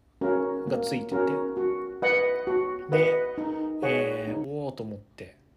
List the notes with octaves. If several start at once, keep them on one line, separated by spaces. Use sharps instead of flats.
C#4 F#4 A#4
A#3
C#4 F#4 A#4
F#4
B4 D#5 F#5
F#4
B4 D#5 F#5
D#4
G#4 C#5 F#5
D#4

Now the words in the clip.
がついてて。で、えー、おおと思って。